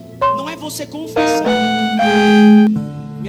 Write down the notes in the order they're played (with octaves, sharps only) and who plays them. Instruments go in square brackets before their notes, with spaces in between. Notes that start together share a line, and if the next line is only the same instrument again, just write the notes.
[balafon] C#5 C6
[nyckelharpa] D#4 [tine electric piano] A#4 F5
[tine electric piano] A3 [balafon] B4 G#5 [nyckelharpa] F#5
[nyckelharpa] G#4 G5 [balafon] F5